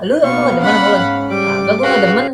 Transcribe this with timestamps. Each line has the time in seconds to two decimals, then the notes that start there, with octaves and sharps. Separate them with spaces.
0.24 B2 A#3 B3 F5 C#6
0.61 C#4 F#5 B5
0.94 G#2
1.30 G3 D6
1.83 C#4 F#4 G#4 B4 F5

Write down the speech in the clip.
Lu emang gak demen sama Ulan? Kagak, gue gak demen.